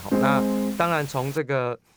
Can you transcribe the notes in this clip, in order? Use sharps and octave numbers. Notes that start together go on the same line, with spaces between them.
G#3 C4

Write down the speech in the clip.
哈，那当然从这个